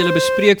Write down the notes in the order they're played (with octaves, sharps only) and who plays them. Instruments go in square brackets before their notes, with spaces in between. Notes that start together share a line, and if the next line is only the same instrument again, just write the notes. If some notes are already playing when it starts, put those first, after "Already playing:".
Already playing: [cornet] C5